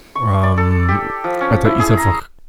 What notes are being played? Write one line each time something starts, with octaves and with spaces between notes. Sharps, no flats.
C#6
D5
A4
G4
F3
C#4
E4
G#4
A#5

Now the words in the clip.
Ähm, da ist einfach